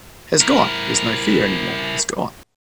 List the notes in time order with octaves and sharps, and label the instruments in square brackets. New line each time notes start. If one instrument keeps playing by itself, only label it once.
[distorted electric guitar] E4 A#4